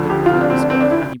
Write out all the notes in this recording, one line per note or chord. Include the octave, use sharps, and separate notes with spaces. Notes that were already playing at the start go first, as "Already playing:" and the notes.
Already playing: D2 D3 F3
G4
F4
C4
D4
C4
D4
C4
D4
E4